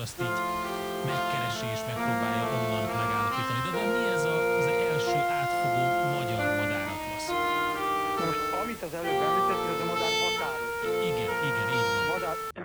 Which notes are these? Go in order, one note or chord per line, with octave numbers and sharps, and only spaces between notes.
A2 F3 F4
G4
F4
A3
A2 F3 A#3
A3
A#3
C4
A#2 F3 A#4
F4
A2 F3
D4
D#4
G2 D#3 F4
G4
A4
A#2 F3 G4
A4
A4
A#4
A#2 F3 A4
A#4
A#4
A4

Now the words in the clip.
azt így megkeresi és megpróbálja onnan megállapítani. De, de mi ez a, az első átfogó magyar madáratlasz? Na most, amit az előbb említettél, az a madár határozó. I- igen, igen, így van. A madár,